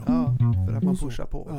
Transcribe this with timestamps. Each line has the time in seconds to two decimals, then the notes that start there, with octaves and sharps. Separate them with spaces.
0.08 B3
0.27 B2
0.40 A#2
0.53 F#2
0.69 A2
0.82 F#3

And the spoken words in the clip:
Och, ja för att man pushar på Ja.